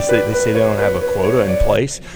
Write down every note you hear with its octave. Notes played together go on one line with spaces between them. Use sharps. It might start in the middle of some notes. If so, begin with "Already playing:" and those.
Already playing: D5 G5
B4
B4
C#5
B4
B4
C#5
D5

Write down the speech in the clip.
say they, say they don't have a quota in place,